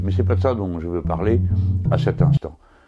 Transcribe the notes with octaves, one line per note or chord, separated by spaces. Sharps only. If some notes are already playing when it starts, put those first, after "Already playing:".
Already playing: F#2
E2
F#2
F#2 A2
B2 D#3
C#3 E3